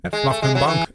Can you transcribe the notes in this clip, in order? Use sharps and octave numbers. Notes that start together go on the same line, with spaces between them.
G#3
A3
G#3
F#3
E3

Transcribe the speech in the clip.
vanaf hun bank.